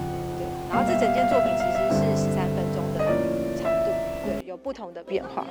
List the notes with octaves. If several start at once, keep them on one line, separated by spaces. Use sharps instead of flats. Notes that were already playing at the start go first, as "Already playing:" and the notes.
Already playing: F2 C#3 F3 F#5
B2 G3 A#3 F5
E5
F5
F5
E5
E5
F5
E5
G2 D3 G3 C4
D#5
A2 F3 A#3 C#4 D5
E5
G#3 C#4